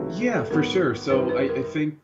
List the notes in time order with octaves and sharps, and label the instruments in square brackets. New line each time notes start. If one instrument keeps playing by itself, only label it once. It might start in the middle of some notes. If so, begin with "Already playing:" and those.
Already playing: [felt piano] C#2 C3 D#3 F#3 A3
[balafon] A4
A4
[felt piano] G#2 D#3 F#3 B3 [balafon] A#4
[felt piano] F#2 D#3 G3 C4 E4 [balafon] B4
[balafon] B4
A#4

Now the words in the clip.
yeah, for sure. So I, I think